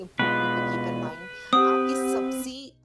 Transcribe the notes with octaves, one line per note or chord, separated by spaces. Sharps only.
B2 G#3 F4 B4
C4 G4 F#5 D#6